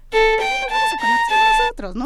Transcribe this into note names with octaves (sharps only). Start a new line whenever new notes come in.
A4
G5
A5
A#5
A5